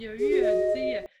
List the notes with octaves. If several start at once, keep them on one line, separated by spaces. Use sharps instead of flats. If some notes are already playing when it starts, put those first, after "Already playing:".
G#4
F#4
D#5